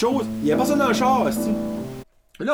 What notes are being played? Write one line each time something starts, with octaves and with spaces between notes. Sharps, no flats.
A2
E3 G3 B3 D4
A2
E3 G3 B3 D4
C3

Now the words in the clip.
chose? Il y a personne dans le char, esti. Là,